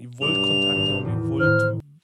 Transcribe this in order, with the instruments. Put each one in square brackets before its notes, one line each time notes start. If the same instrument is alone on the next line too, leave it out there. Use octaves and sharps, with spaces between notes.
[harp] B1 D6 [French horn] G2 [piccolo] F7
[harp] G#1
E2 A2
[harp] A2 D#3 [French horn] C5 [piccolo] F6